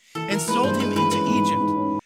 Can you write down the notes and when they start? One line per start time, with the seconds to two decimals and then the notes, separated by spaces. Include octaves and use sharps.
0.15 E3 A4
0.31 E3 A#4
0.48 G#3 B4
0.63 G2 C5
0.80 G#3 B4
0.95 E3 B4
1.11 C#4 B4
1.28 G#2
1.44 G#2
1.60 G#2
1.76 C#4